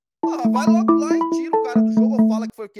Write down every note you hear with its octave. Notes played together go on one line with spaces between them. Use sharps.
E4 A5
A3
B5
A3
E4 D6
E4
B5
E4
A4 A5
A3
A3
A3